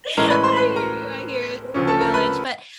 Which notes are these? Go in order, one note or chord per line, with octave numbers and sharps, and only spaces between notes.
A2 E3 G#3 C#4 A#4 A#5
B4 B5
C5 C6
B4 B5
A#4 A#5
D2 C#3 F3 A3 C#4
A4 A5
A#4 A#5
B4 B5